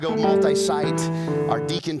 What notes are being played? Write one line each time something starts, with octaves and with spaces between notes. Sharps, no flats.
A3
G3
E3
D3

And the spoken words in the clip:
go multi site. Our deacon